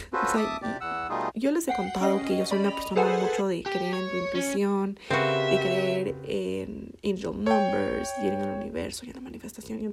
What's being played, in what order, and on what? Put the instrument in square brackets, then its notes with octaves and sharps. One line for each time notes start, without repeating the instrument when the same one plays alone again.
[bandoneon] C#4 F4 F#4 A4 B4 C5
E5 A5 D6 D#6
C3 G4 D5
E2 F#5 E6
B2 G3 A3 D#4 F4 G#4
[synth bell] F#5 G5 C7
C#4 D#5
D5 B5
D#5 F7
G#4 A4 B4 C5 F#5 G#5
[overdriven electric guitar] G4
C#5
C#4
[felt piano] C#3 A#4 B4 [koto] C4 F#4 [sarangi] G4 [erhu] E5
[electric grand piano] C#5 G5